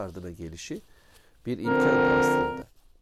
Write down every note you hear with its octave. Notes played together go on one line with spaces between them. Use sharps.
D3 F3 C4 A#4